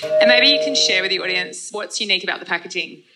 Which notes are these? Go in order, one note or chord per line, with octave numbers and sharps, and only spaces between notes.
D#3 G#3 A#3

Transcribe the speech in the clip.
And maybe you can share with the audience what's unique about the packaging.